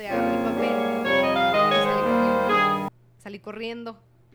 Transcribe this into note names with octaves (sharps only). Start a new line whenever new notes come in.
F2 C#3 F3 A#3 C#5
G#2 G3 A#3
F2 C3 G3 C#5
D#5
F5
G#2 D#3 G#3 D#5
C#5
C5
D#2 D#3 G3 A#3
G2 D#3 G3 G#4